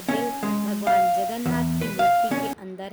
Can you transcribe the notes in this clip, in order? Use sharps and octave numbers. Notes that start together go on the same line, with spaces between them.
C#4
G#3
F5
E2
B4
F5
C#4